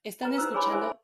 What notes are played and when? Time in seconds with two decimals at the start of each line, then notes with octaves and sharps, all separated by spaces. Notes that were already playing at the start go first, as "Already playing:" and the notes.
0.23 B4 A#5
0.38 D#4 E4 C5 E6
0.54 G#4 C#5 G#5 B5 C6 D6
0.72 E4 C5 E5 G#5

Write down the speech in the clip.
Están escuchando